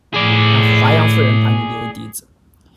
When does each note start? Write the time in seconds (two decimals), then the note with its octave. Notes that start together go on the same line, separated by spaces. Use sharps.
0.14 A2 G#4 D5